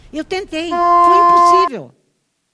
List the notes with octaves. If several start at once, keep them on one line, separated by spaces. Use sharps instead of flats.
F4